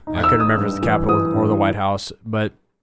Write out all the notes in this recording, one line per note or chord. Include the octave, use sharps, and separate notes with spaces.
D#4
E6
D#4
D#6
G2
E3
E3 D#6
G2